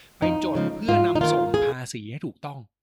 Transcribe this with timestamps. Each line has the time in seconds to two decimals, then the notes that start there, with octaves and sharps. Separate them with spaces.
0.22 F2 D#4
0.55 C#3 F3 G#3
0.88 G#2 F4
1.15 D#4
1.21 D#3 A#3 F4
1.54 G#4